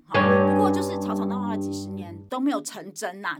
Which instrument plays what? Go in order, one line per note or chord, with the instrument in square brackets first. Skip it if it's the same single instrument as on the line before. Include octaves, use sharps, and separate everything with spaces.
[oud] G2 C#4